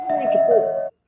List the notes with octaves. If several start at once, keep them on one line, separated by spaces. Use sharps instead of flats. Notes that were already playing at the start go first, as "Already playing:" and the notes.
Already playing: F#5
E5
D#5
C#5